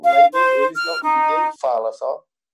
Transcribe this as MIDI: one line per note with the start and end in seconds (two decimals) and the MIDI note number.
0.04 0.24 77
0.32 0.63 72
0.75 0.98 89
1.03 1.47 63